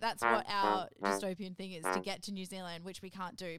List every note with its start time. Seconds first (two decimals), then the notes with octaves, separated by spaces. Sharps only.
0.22 A#2
0.62 G#2
1.03 G2
1.84 F#2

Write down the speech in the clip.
That's what our dystopian thing is to get to New Zealand, which we can't do